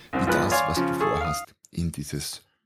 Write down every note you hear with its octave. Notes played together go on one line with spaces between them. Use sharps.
C2 F#2 C4
B1 F3 G#3 B4 F#6
C#5 D5 F5 G#5 C6
C#3 F3 C#4
G#4 A4 C#6
F5 D#6